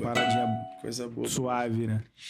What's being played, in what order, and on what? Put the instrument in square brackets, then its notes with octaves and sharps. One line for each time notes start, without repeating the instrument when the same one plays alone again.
[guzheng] E5 F#5